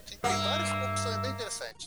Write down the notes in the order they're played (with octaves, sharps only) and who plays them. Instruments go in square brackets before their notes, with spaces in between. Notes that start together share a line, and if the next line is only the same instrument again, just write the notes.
[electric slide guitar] G2 [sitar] A#3 [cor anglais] E5 [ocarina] E6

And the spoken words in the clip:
Tem, tem várias opções bem interessantes.